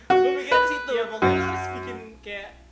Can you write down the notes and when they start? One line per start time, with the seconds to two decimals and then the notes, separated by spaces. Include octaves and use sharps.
0.10 F#4
0.51 B4
1.22 F#2